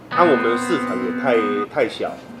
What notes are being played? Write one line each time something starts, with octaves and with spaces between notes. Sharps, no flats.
B3 C4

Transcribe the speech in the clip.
啊我们市场也太太小，